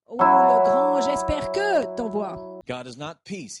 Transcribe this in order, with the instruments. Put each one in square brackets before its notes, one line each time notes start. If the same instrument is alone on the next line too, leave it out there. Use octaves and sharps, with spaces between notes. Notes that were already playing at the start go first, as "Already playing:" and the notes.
[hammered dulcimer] F#3 E4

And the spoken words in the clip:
ou le grand j'espère que t'envoie. God is not peace.